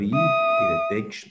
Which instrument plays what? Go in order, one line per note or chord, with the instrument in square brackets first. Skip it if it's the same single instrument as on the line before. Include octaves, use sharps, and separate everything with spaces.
[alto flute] E5 [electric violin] D#6